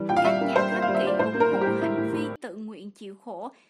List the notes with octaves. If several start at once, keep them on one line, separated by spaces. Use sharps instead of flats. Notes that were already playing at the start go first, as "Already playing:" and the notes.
Already playing: E3 G3
A#2 G5
F5
G3 E5
A#3
G3 C5
A#3
F5
G3
E5
G3 D5
A2 C5
A#3
A#4
G3
G4
A2
G3 E4
A2
A2